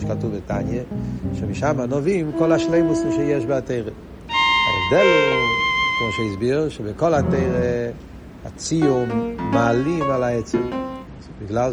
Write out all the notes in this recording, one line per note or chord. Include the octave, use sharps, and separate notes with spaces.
G#2 D#3
C2 E3 A3 C4
B1 G#3
F#2 C3 G3
B2
E4
A#5 C6
A#4 C5
C6
F1 E2 F#3
F#4
A#3
F2
C#4
C#5
B2
C4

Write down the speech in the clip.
שכתוב בתניא, שמשם נובעים כל השלימוס שיש בתרא. ההבדל הוא, כמו שהסביר, שבכל התרא הציום מעלים על העצם. בגלל